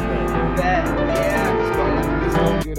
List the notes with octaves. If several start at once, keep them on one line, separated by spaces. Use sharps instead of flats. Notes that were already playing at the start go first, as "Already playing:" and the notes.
Already playing: C2 A#2 F3 A3
G4
E2 C3 E3
E4
E1 E2 D3 A3 C4 F4
D5
E5
D5
A#1 A2 F3 A#4
G4
A4
A#4
G4
E1 E2 D3
E4
F4
G4
G2 E3 G3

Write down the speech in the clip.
go. That yeah. It's, it's gonna yeah. it's gonna get